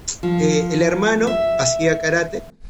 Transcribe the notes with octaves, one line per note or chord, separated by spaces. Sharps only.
F3
E5